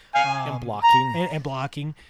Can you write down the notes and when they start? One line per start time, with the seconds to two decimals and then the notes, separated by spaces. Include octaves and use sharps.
0.15 F5 G#5
0.84 A#5